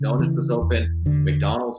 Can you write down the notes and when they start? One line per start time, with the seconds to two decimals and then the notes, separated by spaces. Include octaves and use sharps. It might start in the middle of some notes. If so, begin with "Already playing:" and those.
Already playing: C#3
0.19 E3
0.62 E2
1.06 D3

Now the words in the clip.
Donuts was open, McDonald's